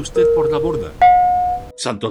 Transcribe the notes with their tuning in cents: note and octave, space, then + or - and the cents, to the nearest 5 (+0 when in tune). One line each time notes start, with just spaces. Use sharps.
A#4 -5
F#5 -45